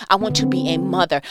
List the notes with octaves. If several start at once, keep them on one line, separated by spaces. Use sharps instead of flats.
B3
D3
C4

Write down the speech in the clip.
I want to be a mother.